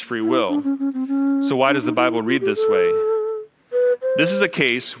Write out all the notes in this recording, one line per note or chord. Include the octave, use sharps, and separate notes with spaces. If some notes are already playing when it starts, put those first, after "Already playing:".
E4
D4
C#4
C#4
C4
C#4
D4
D#4
E4
F4
G4
A4
B4
C5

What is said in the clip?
free will. So, why does the Bible read this way? This is a case